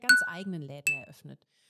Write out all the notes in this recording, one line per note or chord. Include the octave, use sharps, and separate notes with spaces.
F#6
E7